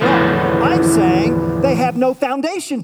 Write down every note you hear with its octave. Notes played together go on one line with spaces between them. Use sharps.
E2 A2 D3 E3 F3